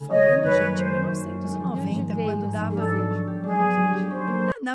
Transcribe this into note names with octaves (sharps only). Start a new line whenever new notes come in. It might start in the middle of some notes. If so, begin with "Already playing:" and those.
Already playing: C#3 A3
F#3 C#5 D#5
D#3
F#2 B4 C#5
A#3
F#3 C5
D#3
F#2
A#3
G#3
F3
G#2
G#2
G#3
F3
G#2
G#2
D4 A4
B3
F#3
G4
D4 G#4
B3
F#3
G4
C#4 C5
A#3